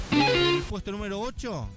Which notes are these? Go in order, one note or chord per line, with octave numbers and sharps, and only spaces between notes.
D4
G#5
B4
F4